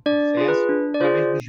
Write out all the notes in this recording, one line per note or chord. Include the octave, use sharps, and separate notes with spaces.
D4 D5
F4 G#4
B4
D4
D5
F4 G#4 C5